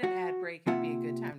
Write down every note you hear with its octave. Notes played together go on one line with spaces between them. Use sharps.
F#4
C3 A#3 F4 E5 F#5